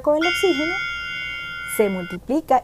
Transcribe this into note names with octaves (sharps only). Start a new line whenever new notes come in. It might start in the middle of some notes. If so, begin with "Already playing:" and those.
F6 F#6 C7 C#7 F7 G7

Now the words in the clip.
con el oxígeno, se multiplica